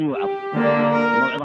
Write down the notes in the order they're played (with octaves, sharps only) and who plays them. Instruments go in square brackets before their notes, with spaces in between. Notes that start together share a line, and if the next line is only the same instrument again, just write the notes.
[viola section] G4
D3 A#3 D4
A#4